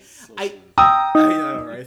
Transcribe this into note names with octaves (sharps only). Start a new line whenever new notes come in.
G5 A#5 D#6 E6
D#4